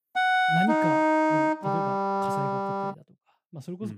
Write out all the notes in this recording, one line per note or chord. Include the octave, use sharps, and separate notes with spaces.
F#5
D#4
G3